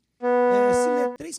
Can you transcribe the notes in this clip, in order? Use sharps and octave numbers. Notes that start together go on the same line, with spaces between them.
B3